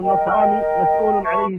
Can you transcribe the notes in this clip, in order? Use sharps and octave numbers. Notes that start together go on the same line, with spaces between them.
A#4 D#5 G5
B4 E5 A5 C#6